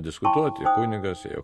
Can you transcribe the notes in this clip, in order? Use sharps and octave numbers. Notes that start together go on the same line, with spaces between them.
E4 C#5 G5 A5 C6 C#6
D#4 C5 G5 D#6